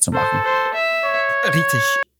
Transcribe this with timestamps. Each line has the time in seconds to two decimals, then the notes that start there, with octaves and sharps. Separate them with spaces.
0.13 A4 C5
0.45 C5
0.74 E5
1.05 C#5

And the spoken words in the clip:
zu machen. Richtig.